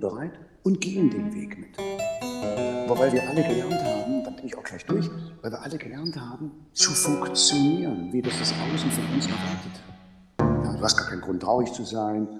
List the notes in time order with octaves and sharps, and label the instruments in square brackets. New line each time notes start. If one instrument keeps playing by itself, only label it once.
[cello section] G#3
[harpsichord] G3
E5
B3
G#2
B2
F3
A5
E3
F#3
F5
D#4
E3
[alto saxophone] F#3
[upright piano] C#4 F#4 B4
[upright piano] G#3 D7 [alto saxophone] G5
[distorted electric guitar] E2 D#3
F#2
[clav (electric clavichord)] D2 A#2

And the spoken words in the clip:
bereit und gehen den Weg mit. Aber weil wir alle gelernt haben, dann bin ich auch gleich durch, weil wir alle gelernt haben, zu funktionieren, wie das das Außen von uns erwartete. Ja, du hast gar keinen Grund, traurig zu sein,